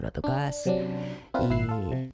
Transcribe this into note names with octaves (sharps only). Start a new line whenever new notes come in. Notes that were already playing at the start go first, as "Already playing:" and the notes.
D4
C3 F#3 C#4 D4
C4 D4 E4 F4 A#4 B4
G#1 E4 E6 F#6 C7
F4 A4
C3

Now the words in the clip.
lo tocas. Y,